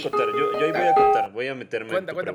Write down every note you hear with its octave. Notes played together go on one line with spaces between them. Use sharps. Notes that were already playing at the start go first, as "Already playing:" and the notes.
G#4
G#4
D#5
G5
G#4